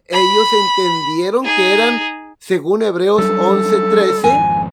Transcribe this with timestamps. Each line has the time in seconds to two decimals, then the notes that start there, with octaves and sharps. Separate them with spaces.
0.13 B5
1.44 D#4 G#4
3.18 F#3 G3 D4 A4
4.24 G#1 F2 G#5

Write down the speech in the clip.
ellos entendieron que eran, según Hebreos 11:13,